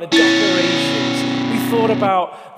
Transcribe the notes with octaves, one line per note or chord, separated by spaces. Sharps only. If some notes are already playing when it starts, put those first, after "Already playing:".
B2 C#4 E4 A6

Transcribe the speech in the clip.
the decorations. We thought about